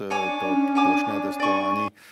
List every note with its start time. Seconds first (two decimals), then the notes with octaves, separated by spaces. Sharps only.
0.10 D4 C#5 G#5 D6
0.43 C#4
0.75 D4 C#5 G#5 D6
1.40 D5 G#5 C#6